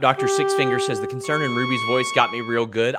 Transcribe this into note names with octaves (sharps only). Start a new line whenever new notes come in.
G4
C#6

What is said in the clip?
Dr. Sixfinger says the concern in Ruby's voice got me real good.